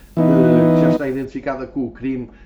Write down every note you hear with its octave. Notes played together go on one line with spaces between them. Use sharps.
E3 B3 D#4